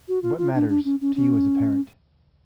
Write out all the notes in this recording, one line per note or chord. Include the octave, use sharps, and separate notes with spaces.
F#4
F4
F4
D4
D4
C#4
C#4
C#4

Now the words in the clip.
what matters to you as a parent?